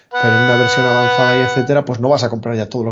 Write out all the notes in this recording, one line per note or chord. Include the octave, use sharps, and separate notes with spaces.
B4 F#5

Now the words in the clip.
pero en una versión avanzada y etcétera, pues no vas a comprar ya todo lo